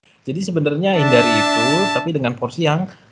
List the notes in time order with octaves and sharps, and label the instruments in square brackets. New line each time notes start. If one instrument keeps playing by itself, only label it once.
[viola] D4 E5 [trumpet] A5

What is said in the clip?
Jadi sebenarnya hindari itu tapi dengan porsi yang